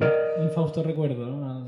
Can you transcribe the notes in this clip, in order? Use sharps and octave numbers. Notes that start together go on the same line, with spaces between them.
A#4 D5 D#5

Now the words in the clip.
¿no? Infausto recuerdo, ¿no?